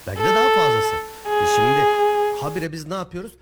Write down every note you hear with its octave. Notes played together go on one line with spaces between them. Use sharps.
A4
G#4